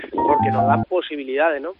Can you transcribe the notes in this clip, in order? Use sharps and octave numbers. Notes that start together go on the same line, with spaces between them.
A#5
A5
A2 G5
F5
A2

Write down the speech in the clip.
porque nos dan posibilidades, ¿no?